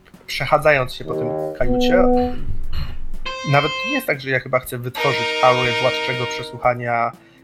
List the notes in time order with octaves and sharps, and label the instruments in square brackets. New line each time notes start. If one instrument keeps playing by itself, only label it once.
[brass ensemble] D#2
B3
[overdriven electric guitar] C5
[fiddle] D#4 A#4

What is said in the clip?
przechadzając się po tym kajucie, nawet to nie jest tak, że ja chyba chcę wytworzyć aury władczego przesłuchania